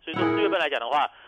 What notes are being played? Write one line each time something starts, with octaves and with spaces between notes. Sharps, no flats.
E4 G#4 A#4 F#5